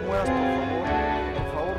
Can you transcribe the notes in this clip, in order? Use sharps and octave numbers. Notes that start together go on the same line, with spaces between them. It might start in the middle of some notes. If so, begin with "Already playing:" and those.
Already playing: B4
C4 F4 G#4
A3 D4 F#4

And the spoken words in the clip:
mueras por favor, por favor